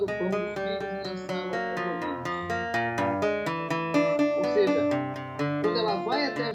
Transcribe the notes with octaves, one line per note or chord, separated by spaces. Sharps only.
G#3
G#3
G3
G3
F#3
F#3
A#3
F3
F2
F3
A#3
A#2
G2
G#3
E3
E3
D4
D4
B3
D4
C3
C3
D3
F3
F4
A3
D3